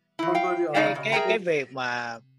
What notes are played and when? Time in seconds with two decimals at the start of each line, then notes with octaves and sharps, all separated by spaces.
0.19 E3 E4
0.35 F5 G5
0.75 C#3 F3 D#4 D5 F5
0.95 C#3
1.12 G#4 A#4 D5 E5 G5 A#5